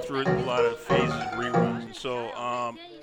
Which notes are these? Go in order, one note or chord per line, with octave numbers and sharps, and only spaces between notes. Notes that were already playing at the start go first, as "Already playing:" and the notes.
Already playing: B4
C#2 B2 F#3
A#4
D#2 C#3 F#3 C#5
D#5
F5
F#5
F5
D#5
B1 A#2 F3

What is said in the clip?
through a lot of phases of reruns. And so, um,